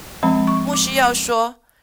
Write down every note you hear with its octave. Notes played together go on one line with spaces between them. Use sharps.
F3 G#3 C4 B5
C#6
D6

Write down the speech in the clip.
牧师要说，